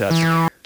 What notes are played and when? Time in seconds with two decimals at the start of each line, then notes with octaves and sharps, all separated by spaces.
0.11 E3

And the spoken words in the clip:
hat.